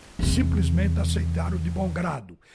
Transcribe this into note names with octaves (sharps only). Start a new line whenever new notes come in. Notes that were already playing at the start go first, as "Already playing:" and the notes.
E2 C3